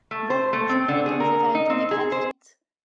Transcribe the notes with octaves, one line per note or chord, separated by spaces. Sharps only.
A3
C5
A3
C4
D3
G#4
A#4
D#4
C4
G#4
C5